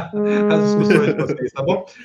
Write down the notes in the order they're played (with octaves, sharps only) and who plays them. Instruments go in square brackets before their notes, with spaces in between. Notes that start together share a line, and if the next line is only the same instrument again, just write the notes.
[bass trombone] G#3